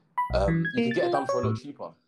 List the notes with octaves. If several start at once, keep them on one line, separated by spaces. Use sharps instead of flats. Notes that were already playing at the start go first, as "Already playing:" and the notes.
B5
B1
E3
G#6
A#3
A6
F4
G5
C#5
A2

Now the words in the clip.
um, you could get it done for a lot cheaper.